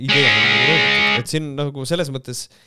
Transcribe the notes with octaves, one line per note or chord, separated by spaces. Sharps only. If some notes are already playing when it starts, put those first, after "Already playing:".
G#3 C#4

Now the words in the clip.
idee on nagu röövitud, et siin nagu selles mõttes,